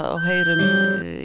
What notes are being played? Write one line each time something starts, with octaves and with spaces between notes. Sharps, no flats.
G6
F2 F#3 G3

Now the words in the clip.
að heyrum uh,